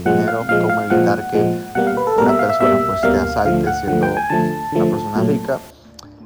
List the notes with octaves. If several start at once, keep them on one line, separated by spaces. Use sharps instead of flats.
A#2 F3 G#3 F#5
F5
A#2 F3 G#3 F5
F5
A#2 F3 G#3 F#5
A#2 F3 G#3
B2 G3 A#3 F#5
F5
B4
A4
B2 G3 A#3 A#4
E5
F5
E5
B2 G3 A#3 E5
B2 G3 A#3 F5
D3 F3 A3 F5
F#5
D3 F3 A3 F#5
G5
G#5
D3 F3 A3 A5
D3 F3 A3
A#2 F#3 A3